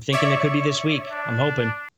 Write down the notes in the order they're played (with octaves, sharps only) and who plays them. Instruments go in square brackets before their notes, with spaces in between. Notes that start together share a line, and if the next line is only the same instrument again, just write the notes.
[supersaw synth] C#5 D5 E5 [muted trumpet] C#6
[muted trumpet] D4